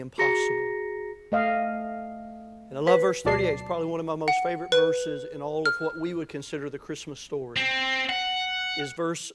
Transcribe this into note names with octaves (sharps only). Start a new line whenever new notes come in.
F#4 G#4 A#5 A#6 C#7
A3 D#5 F5
B4
D2 B2 F#3 D5 A5 C7
F#5
B4
F6
C4
F#5